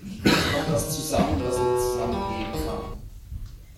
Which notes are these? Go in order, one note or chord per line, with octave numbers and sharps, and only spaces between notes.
D#3
B2
B2
G3
D#3
C#6